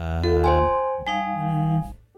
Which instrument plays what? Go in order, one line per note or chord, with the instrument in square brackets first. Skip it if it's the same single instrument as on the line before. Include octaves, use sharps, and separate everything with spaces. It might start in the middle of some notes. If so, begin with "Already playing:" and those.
[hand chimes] F4 [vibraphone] A4
[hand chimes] C5 G5 G#5 [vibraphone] C6
[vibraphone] G3 D#4 F5 [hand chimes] G#5